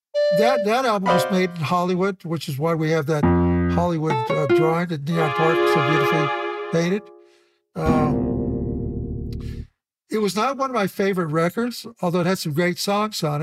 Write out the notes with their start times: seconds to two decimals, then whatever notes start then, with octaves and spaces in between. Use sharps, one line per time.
0.14 D5
1.06 C5 D5 D#5 F5 F#5 B5
3.23 F2
4.10 A4
4.30 C#5
4.49 F4
5.14 F4 G#4 D5
7.86 D1 C2 A#2 B3